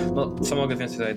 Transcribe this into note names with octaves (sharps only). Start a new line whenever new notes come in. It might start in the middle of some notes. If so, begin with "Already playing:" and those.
Already playing: B2 F3 F#3 B3 E4 G#4
B2
F#3 B3 E4 G#4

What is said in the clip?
No, co mogę więcej tutaj